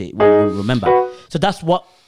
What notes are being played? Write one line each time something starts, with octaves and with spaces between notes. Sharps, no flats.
D#4 G#4
F#4 B4